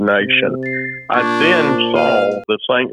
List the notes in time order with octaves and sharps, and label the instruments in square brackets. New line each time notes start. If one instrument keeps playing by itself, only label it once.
[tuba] C3
[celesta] A6 C7
[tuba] A#2 [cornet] D4 [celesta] C#6 G6 G#6
[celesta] C5 A5
[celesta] B4 D#7 [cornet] F5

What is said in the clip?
nation. I then saw the St.